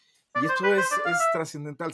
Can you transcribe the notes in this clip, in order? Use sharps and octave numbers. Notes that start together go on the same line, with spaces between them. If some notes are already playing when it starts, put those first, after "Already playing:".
D5
C5
B4
C5
D5
F5
E5